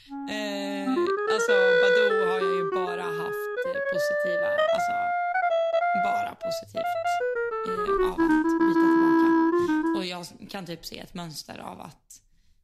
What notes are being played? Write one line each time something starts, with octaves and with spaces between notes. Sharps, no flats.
C#4
C4
F4
G4
G#4
A4
A#4
B4
A4
G4
F#4
G#4
G#4
B4
C5
C#5
C#5
D5
D#5
E5
F5
F#5
F5
E5
E5
F5
E5
E5
F5
E5
F5
B4
A#4
A4
A4
G#4
G4
F#4
E4
D#4
E4
E4
E4
F4
D#4
E4